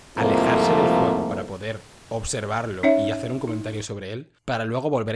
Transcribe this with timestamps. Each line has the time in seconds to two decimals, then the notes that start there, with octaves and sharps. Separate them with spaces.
0.17 C2 F2 G#2 F3 A3 A#3
2.83 C#4 D#4 C#5 E5
3.48 D#4